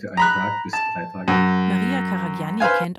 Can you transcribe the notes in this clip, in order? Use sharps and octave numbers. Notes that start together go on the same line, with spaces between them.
A#5 B5 F#6
A5
F#2
B4 C5 F5 G#5